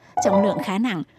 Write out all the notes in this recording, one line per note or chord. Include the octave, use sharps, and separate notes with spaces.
F#5
D5
B5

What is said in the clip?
trọng lượng khá nặng.